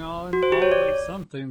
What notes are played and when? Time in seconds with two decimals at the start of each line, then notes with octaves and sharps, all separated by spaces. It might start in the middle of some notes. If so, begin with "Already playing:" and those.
0.33 F#4
0.43 C5
0.52 G4
0.62 C#5
0.72 D5